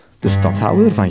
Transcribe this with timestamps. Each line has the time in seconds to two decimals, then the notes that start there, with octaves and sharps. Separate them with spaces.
0.23 G2
0.55 G#2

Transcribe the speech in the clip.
de stadhouder van